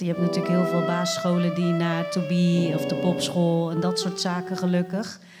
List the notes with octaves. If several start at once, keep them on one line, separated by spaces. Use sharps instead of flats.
E3 G3 B3 E4 G4 D5
E5
D5
E5
D5
C#5
E2 C#3 G3 B3 D4
A4
G4
F#4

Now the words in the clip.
Je hebt natuurlijk heel veel basisscholen die naar To Be of de popschool en dat soort zaken gelukkig.